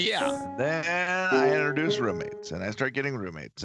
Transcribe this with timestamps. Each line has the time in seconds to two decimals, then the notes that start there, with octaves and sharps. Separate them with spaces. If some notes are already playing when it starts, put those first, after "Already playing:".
0.20 C#4
1.31 C3
1.87 G#3